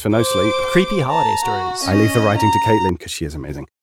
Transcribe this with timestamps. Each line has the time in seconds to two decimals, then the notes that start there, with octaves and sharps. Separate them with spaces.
0.15 C5 D6
1.09 A5 A#5
1.45 F#4
1.84 C#4 D#5
2.38 A#5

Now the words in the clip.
for No Sleep. creepy holiday stories. I leave the writing to Caitlin because she is amazing.